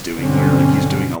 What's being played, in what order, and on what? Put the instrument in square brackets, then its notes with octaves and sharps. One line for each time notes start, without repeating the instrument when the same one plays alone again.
[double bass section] G2 B2 D3 F#3 C4 C#4